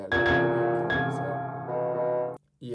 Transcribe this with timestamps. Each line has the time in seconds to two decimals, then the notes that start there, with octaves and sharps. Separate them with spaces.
0.11 A#2 G#6
0.26 G#6
0.90 G#6
1.68 B2
1.94 B2